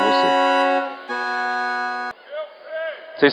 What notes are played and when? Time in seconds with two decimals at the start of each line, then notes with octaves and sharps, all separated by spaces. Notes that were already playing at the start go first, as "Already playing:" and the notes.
Already playing: C#4 F#4 B5
1.09 B3 F#4 G#5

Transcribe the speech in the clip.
você. Vocês